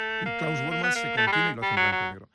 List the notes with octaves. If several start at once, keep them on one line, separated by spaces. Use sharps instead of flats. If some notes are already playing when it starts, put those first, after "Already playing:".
Already playing: A3
A#3
A#3
B3
A#3
A3
G3
G#3
G3
F#3
F#3